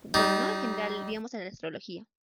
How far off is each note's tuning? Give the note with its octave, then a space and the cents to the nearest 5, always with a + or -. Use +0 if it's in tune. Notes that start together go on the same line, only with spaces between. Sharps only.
G3 -30 D#4 +0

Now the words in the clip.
Bueno, no en general, digamos en la astrología,